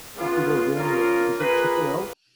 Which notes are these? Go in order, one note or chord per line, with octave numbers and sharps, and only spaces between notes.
C#3 G#3 B3 F4
C#3 F3 A#3 F4 A#4
A#3 F4 G#4 B4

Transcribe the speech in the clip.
para que o governo, o Executivo Federal,